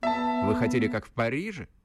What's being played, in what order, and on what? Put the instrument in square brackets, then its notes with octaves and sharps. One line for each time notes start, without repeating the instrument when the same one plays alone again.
[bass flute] B3 [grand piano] E5 A5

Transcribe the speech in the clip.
Вы хотели как в Париже?